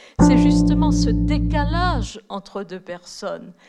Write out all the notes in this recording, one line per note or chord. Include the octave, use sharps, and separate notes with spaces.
A1 F3 D4